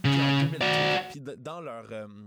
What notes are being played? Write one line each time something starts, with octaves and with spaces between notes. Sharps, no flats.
C#3
F#4 D5